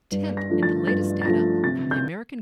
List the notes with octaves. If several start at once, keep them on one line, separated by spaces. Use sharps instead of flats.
G2
A#6
F3 A3 D4 F4
A6
G2 A6
A6
F3 A3 D4 F4 A#6
C3 A6
G6